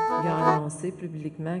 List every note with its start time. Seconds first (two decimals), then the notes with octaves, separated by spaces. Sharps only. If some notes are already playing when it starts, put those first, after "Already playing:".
Already playing: A4
0.09 B3 E4
0.24 F#3
0.39 B3 E4
0.46 F#4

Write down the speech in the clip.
Ils ont annoncé publiquement